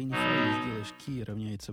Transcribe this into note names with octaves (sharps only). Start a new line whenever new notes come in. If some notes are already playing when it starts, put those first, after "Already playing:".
B2 F#3 D#4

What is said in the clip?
инифайле сделаешь key равняется